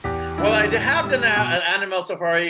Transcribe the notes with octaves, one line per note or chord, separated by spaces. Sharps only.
E2 G4
D3 G3 E4
A2
G3
B2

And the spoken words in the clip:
Well, I have done an animal safari.